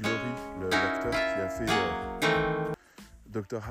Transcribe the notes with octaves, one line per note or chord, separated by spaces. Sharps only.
G#3 C#4 C#5
C#4 D#4 E4 F#4 A#4
E4 F4 E5
F#3 A#3 G#4 F#5
D#3 E3 A3 C4 A#4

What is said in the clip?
Laurie, l'acteur qui a fait euh, Doctor